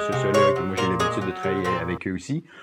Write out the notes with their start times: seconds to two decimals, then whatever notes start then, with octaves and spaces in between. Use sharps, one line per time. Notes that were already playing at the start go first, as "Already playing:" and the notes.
Already playing: G#3
0.12 C3
0.34 C3 C#5
0.56 F#3
0.77 A#2 A#4
1.00 G#3 G#4
1.21 F#3
1.43 C3
1.65 A#2 C4